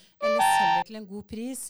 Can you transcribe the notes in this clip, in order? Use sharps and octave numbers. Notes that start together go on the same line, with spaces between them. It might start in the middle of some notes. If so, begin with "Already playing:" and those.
D5
G5 A5 A#5